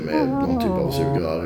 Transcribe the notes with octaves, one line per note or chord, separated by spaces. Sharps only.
D#4
C4
C#4
C4
A#3
F#3
F3
C3
C#3